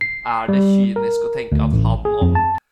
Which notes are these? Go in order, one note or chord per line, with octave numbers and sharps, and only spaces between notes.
C7
G3
A#4
D2
A1
G#4
F2
A5